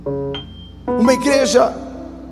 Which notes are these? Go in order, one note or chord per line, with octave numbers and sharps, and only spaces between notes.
C#3
G7
B3
B5
D5